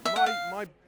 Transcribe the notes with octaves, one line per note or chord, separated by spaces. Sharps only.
E5
F#5
F5